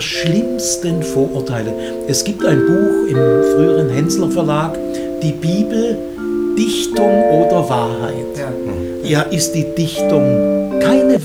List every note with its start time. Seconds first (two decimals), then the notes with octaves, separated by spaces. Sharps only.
0.11 F4 C5 E5
0.86 C4 G4 A#4 E5
1.62 A#3 F4 A4 C5 E5
2.38 A#3 E4 G4
3.14 D4 G4 A#4 E5
3.89 G3 C4 E4
4.65 D4 F4 C5 E5
5.41 D4 F4 C5 E5
6.17 A3 D4 F4
6.92 A#3 F4 A4 D5 F5
7.68 A#3 F4 A4 C5
8.44 C4 F4 A4 C5
9.19 E4 A4 D5
9.95 G3 D4 A4 D5
10.71 C4 G4 D5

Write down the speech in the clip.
schlimmsten Vorurteile. Es gibt ein Buch im früheren Hensler Verlag, die Bibel, Dichtung oder Wahrheit. Ja, ja ist die Dichtung keine